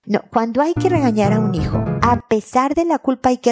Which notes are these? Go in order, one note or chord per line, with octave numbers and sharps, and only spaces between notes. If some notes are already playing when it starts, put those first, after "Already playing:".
A#2 D4
B2 D#3 E3 F#3
E1 C2 F2 G#2
D1 A2 G3 A3
C#3 E3 F3 G#3
C#2 G2 A3 A#3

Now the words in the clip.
No, cuando hay que regañar a un hijo, a pesar de la culpa hay que